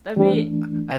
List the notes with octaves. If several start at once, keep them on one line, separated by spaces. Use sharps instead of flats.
E3 G3 A3 D4